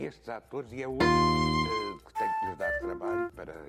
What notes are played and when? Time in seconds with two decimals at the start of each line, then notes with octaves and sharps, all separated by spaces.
1.00 D#2 F4 C6
2.16 A5
2.60 D5
2.82 F4
3.01 F4